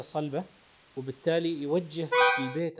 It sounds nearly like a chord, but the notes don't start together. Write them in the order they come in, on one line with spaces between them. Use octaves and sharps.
B4 C#6 D#6 G5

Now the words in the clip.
صلبة وبالتالي يوجه البيت